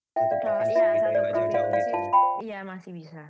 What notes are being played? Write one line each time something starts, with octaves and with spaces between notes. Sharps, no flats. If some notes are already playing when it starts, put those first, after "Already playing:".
F4 E5 G5
D5 F5
C5 E5
E5
F4 E5
E5
C5
D5
F4 E5
D5 F5
C5
D5 F5
F4 F5 A5
G5 B5
C5